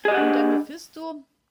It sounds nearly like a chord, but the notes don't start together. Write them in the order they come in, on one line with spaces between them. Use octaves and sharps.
G#4 D#5 G4 F#5 D4